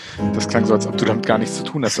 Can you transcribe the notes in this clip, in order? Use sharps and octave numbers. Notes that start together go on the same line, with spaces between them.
G2 E3 G#3 C4 D#4
A2 E3 G3 A#3
D3 G3 C4 F4
C3 E3 G3 C4